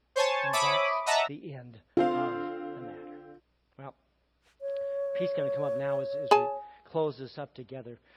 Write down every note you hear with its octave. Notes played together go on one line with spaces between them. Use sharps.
C5 C#5 G#5 A5
C#5 E5 B5 D6 D#6
D#5 E5 F#5 A5 A#5
D3 C4 F4 F5
C#5
G#4 G#5 A5